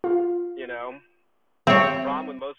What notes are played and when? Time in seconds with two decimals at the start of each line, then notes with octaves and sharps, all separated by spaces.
0.04 F4
1.67 G3 C4 C#5 E5